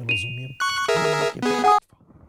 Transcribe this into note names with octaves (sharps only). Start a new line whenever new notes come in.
D#7 F7
C#6 F#6
G#4 A#4 E5
B3 G#4
G#4 F#5 G#5 D#6